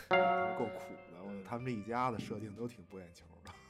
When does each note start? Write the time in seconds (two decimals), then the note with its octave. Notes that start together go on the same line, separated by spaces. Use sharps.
0.11 F#3 F5